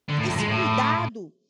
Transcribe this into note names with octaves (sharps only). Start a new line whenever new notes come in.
D3
A2
F2
G#3
A2